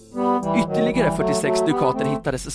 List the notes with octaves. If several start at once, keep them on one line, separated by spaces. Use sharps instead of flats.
G3 B3
E3 G3
D#3 F#3
E3 G3
F#3 A3
F#3 A3
G3 B3
A3 C4